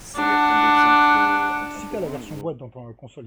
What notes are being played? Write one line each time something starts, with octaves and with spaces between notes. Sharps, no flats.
D4 F#5